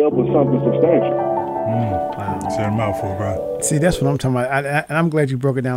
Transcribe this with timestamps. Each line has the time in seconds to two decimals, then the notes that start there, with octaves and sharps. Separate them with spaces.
0.11 C#2 C#3 E3 G3 F#4 A4
0.29 A4 C#5
0.47 A4 C#5
0.65 B4 D5
0.84 C#5 E5
1.01 D5 F#5
1.19 E5 G5
1.37 F#5 A5
1.56 E5 G5
1.73 D5 F#5
1.91 D5 F#5
2.09 F#5 A5
2.27 D2 D3 G3 F#5 A5
2.45 E5 G5
2.63 G5 B5
2.81 E5 G5
2.99 D5 F#5
3.17 C#5 E5
3.35 B4 D5
3.62 A4 C#5
3.89 G4 B4